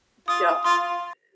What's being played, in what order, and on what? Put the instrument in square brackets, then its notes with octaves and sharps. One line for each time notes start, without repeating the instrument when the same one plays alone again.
[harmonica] F4 [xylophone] D#6
[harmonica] F4 [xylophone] C6